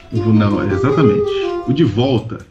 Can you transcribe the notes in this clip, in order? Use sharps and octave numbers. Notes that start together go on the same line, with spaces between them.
F4
D#4
F4
G4
G#4
G#4
G#4
G4
F4